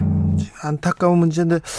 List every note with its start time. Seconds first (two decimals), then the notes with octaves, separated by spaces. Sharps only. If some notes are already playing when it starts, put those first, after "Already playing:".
Already playing: F#2 D#3 G#3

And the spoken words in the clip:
안타까운 문제인데